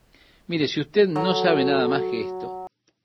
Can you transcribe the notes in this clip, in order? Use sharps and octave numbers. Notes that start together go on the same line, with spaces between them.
F#3 A4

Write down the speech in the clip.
Mire, si usted no sabe nada más que esto,